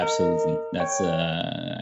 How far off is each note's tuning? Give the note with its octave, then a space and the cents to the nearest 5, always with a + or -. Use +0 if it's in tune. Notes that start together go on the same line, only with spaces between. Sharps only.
A#4 -30 D#5 +0
C#5 +0 G5 +0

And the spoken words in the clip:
absolutely. That's, uh,